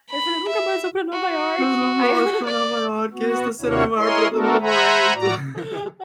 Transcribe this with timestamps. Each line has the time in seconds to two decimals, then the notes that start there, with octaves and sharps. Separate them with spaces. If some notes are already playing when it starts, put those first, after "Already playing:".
0.10 B5
0.48 E5
1.12 F#4
2.45 D5
3.13 B3 F#4
3.61 D#2 C3 D4 E4 F#4 C#5
3.97 E4 G#4 A#4 C#5 D#5 C6
4.30 A3 B3 D4 F#4 A4 A#4
4.61 C5 E5 F#5 G#5 A#5 B5
5.14 A2 F#4 D5 A#5